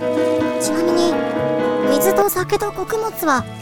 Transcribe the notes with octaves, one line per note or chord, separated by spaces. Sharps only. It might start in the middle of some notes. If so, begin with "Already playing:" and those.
Already playing: B3 D#4
B3 D#4
B3 D#4
G#3 B3
A#3 C#4
A#3 C#4
B3 D#4
G#3 B3
G#3 B3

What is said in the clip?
ちなみに水と酒と穀物は